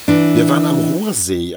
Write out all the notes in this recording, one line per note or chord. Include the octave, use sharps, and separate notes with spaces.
E3 D4